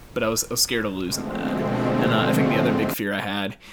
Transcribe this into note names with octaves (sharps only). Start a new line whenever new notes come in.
B2 D3 F3 G#3 A3 C4